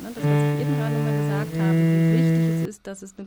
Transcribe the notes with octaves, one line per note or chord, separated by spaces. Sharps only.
D3
D3
E3